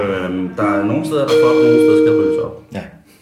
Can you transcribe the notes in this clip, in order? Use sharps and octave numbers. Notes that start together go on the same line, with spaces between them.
D#4
A#4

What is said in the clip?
Ja. Øhm, der er nogle steder, der er flot, og nogle steder skal ryddes op. Ja.